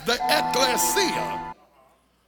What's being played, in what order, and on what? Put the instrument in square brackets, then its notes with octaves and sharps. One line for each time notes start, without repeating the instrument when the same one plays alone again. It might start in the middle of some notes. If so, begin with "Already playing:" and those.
[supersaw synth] E3 F4 B4 [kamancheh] B3 A5 [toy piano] F#5